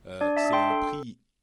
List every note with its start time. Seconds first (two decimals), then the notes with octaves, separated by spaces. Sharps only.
0.21 D4 D5
0.37 E5 A5
0.45 D4
0.53 G5 C6
0.70 A4